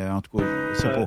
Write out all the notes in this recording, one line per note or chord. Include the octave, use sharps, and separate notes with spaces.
C#3 G#3 C#4 D#4 B4
G#2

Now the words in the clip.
euh, en tout cas, je sais pas.